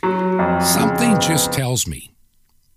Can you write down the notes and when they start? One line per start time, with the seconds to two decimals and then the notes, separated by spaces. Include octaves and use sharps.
0.03 F#3
0.39 F2
0.75 C#3
1.10 B3